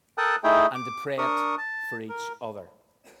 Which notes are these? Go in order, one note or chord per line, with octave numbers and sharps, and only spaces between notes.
A4 A#4 G5 A5 D#6 F#6
A3 D#4 E4 G#4 G5
D6
D4 A#4 C#6 D#6
A5
A#4